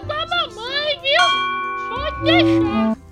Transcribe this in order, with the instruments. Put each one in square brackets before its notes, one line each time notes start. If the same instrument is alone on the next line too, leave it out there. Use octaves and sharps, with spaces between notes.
[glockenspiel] C#6 F#6 D7
[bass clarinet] A2
A3